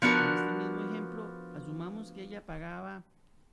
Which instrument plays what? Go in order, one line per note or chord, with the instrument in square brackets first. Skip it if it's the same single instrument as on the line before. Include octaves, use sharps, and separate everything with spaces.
[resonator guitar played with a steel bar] F3 B3 D4 F#4 A#4